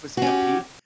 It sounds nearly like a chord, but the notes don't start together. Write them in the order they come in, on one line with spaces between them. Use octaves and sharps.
F#4 C#4 G4